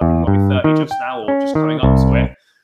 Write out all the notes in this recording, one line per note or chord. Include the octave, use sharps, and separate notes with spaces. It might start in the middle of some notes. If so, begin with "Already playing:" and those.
E2
G2
D#3
G5
C#4
D#3
C2